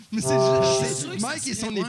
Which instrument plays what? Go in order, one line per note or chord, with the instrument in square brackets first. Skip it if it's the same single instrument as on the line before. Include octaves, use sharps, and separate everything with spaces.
[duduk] C3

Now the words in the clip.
Mais c'est juste, Mike et son ouais.